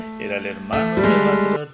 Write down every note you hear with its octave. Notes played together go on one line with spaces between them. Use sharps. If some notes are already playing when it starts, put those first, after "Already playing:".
Already playing: A3
A3
G3
G#3